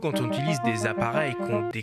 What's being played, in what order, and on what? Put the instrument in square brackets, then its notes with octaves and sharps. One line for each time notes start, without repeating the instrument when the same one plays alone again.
[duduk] G3 [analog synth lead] D#4
[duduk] G3
[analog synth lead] F4
[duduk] G#3
A#3
G#3
G3
G#3
G3
G#3